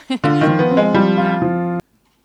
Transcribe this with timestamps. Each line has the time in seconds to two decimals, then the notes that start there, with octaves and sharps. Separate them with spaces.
0.24 D3 F4
0.41 D#3
0.47 F3
0.59 B3
0.71 C4
0.77 G#3
0.94 F3 G3
1.17 F4
1.42 F3